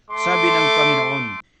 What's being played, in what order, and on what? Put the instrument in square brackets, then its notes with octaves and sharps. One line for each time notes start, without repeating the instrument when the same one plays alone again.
[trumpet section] A3 C6 D6